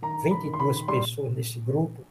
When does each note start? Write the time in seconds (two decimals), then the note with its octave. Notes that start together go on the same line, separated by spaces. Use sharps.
0.02 D#3 A#5
0.31 B5
0.46 D#3
0.54 C6
0.60 B5
0.88 G3 C6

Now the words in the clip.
22 pessoas nesse grupo.